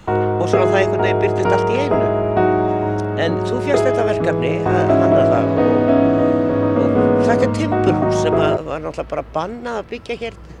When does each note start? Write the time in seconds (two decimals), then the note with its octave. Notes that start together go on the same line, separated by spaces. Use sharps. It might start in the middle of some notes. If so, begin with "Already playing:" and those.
0.07 G#2 F#4 A#4
0.53 F#3 E4 G#4
0.99 G#2 F#4 A#4
1.45 F#3 F#4 A#4
1.91 G#2 E4 G#4
2.36 F#3 D#4 F#4
2.83 G#2
3.28 F#3
3.74 G#2 E4 G#4
4.20 E3
4.66 G#2 D#4 F#4
4.89 C#4 E4
5.12 E3 C#4 E4
5.35 C#4 E4
5.57 G#2 B3 D#4
5.88 C#4 E4
6.03 E3
6.18 B3 D#4
6.49 G#2 C#4
6.63 D#4
6.76 A#3 C#4
6.95 E3 G#3 B3
7.41 G#2 A#3
7.72 D#4 F#4
7.87 D#3 F#3
8.02 D#4 F#4
8.32 G#2 E4 G#4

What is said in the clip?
og svona það einhvern veginn byrtist allt í einu. En þú fjast þetta verkefni að hanna það og, og þetta er timburhús sem að, var náttúrulega bara bannað að byggja hér